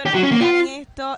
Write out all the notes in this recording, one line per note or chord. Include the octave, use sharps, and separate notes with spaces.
G4
F#3
C#4
A#3
F4